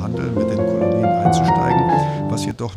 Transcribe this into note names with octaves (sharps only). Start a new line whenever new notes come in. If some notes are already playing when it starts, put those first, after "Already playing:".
Already playing: F2
F3 A#4
A2 C5
F3 C#5
F3 D5
F3 F5
E2 F#5
E2 A#5
F3 A5
G#5
D3 A5
G2